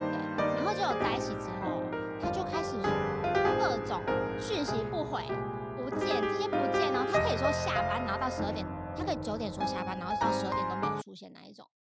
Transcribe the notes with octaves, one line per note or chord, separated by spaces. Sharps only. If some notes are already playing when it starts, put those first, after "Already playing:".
Already playing: G2 D#3 G3 A#3 D#4 C5
G2 D#3 G3 A#3 D#4 D5
G#4
A#1 G#2 F3 C4 D#4 G4
A#1 G#2 F3 C4 D#4 C5
A#4
G1 F2 D3 G3 F4
G4
G1 F2 D3 G3 G#4
F4
G4
A#1 G#2 F3 C4 G#4
A#1 G#2 F3 C4 A#4
C2 A#2 G#3 G#4
C2 A#2 G#3 G4
G#2 G3 C4 D#4 G#4
G4
G#4
G4
G#2 G3 C4 D#4 F4
G4
G#4
F1 F2 C3 D#5
D#5
F1 F2 C3 F5
G1 F2 D#3
G1 F2 D#3
G#2 G3 C4 G#5
G#5
G#2 G3 C4 A#5
C6
D3 G#3 D6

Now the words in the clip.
对，然后就有在一起之后，他就开始各种讯息不回、不见，直接不见哦。他可以说下班，然后到十二点，他可以九点说下班，然后到十二点都没有出现那一种，